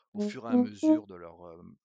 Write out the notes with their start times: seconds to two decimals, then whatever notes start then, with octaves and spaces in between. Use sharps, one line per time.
0.16 G#3
0.51 B3
0.84 D#4